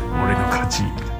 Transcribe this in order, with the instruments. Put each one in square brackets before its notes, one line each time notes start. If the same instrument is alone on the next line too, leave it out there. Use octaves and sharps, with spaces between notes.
[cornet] B3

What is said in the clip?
俺の勝ち、